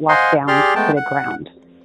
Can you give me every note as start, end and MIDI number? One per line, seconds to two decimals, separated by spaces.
0.09 0.33 72
0.09 0.33 75
0.09 0.33 77
0.09 0.33 78
0.09 0.33 80
0.09 0.33 84
0.48 0.74 67
0.48 0.74 68
0.48 0.74 74
0.48 0.74 84
0.48 0.74 89
0.75 0.92 56
0.75 0.92 57
0.75 0.92 59
0.75 0.92 79
0.75 0.92 81
0.96 1.35 78